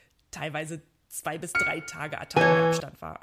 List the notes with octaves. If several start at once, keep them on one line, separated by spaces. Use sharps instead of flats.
F6 C#7
E3 C#5 G#5